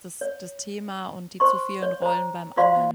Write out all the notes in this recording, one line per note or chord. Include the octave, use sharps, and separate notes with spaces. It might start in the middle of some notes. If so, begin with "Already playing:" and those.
C#5
C5 C6 C#6
C#5
C5 A#5
F4 F#4 C5 D5 F5 C6